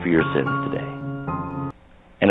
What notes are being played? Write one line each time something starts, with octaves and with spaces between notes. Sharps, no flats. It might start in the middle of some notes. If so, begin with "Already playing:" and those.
Already playing: F2
C#3 C#6 F6
C#3 C#6 F6
C#3
C#3
F2 C6 D#6
C#3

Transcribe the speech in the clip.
for your sins today. And